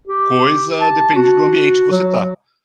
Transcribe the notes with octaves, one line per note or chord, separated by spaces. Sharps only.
G4
A5
F#4
F#3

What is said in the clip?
coisa depende do ambiente que você está.